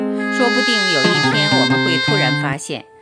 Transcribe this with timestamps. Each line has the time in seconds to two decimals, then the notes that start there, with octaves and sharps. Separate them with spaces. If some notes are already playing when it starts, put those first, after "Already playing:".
Already playing: G#3 C4
0.20 G#4
1.04 F3 G#3
1.14 D3
1.23 C3
1.33 D3 C5
1.51 C3
1.70 C3 C5
2.08 D3